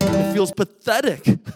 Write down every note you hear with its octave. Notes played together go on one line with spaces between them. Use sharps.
G3
A2
G3